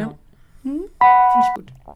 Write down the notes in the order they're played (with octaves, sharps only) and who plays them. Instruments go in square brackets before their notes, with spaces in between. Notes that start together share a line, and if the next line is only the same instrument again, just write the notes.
[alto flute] F#5 [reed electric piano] B5